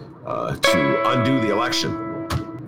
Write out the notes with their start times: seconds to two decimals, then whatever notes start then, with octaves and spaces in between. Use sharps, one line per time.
0.64 E4 C#5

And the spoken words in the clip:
uh, to undo the election.